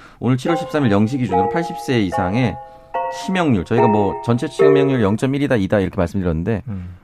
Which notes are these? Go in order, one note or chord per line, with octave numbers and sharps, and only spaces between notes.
C5 G5 C6
F4 A#4 F5 G#5
C5 E5 G#5 C#6
C5 F5 A#5 C#6
F4 G#4 E5 G5 A#5
G4 A#4 E5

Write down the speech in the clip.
오늘 7월 13일 0시 기준으로 80세 이상의 치명률 저희가 뭐 전체 치명률 0.1이다 2다 이렇게 말씀드렸는데 음.